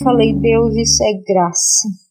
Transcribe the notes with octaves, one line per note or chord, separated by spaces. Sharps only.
D2 C#4 D4